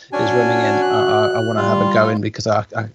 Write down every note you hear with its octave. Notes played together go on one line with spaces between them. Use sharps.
C#4 D4 F#4 G#5
F#6
G3 F4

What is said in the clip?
is running in, uh, I, I want to have a go in because I, I